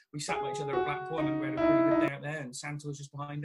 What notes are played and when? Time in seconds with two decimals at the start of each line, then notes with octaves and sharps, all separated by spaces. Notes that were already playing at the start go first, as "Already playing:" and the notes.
0.29 G#4
0.73 F#4
1.18 D#4
1.57 E4
1.61 D#4
1.91 D#4